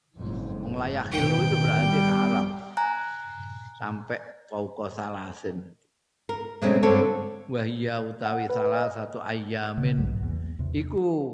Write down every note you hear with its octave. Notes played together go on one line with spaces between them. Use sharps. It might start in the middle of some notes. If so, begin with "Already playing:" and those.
F#1 F2 G#2
A1 F2 B2 D#3 G5
G3 B3
G#5 A#5 F#6
A#4
B2 F#3 G#3 A3 C4 C#4
G2 D3 C4 A4 C#5 A5
F#5
B4
D#5
C#3
B1 G#2 F#3
E2
E2 C3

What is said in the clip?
Wong itu berarti haram. Sampai fauqa salasin. Wahya utawi salah satu ayamin iku